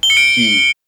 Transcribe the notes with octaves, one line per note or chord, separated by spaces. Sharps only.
G7
C#7
D7